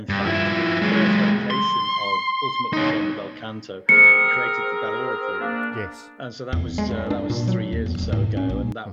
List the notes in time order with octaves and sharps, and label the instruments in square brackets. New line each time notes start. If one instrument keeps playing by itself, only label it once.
[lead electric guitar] G2
F3 E4
F#3 G#3
C6
D#4 C#5
[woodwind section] C4 G#4 A#4 [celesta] C#7
[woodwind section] A#3 D4
[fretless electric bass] E2
G#3
G2
D4
A#2
F#3
D#2
E2
D1
G#2
C#4
A#1